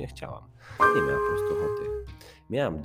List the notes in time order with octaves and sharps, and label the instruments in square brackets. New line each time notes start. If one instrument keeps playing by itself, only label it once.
[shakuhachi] G#4 [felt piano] C6 D6 G6